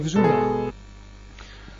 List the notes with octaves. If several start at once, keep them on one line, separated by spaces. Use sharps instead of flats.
B2 G#3 B3 A4
G#4
A4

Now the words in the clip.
verzoendag.